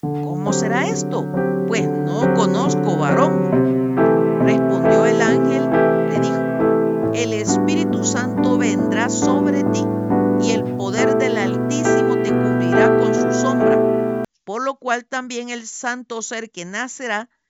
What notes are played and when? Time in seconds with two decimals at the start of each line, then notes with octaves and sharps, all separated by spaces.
0.03 D3
0.46 F#3 C4 G4
0.90 D3
1.34 F#3 C4 G4
1.78 D3
2.21 F#3 C4 G4
2.65 D3
3.09 F#3 C4 G4
3.52 C3
3.97 E3 A3 E4 G4
4.40 C3
4.84 E3 A3 E4 G4
5.28 C3
5.72 E3 A3 E4 G4
6.15 C3
6.59 E3 A3 E4 G4
7.03 A2
7.47 G3 B3 D4 F#4
7.91 A2
8.35 G3 B3 D4 F#4
8.79 A2
9.22 G3 B3 D4 F#4
9.66 A2
10.10 G3 B3 D4 F#4
10.53 B2
10.97 A3 E4 G4
11.41 B2
11.84 A3 E4 G4
12.29 B2
12.72 A3 E4 G4
13.16 B2
13.60 A3 E4 G4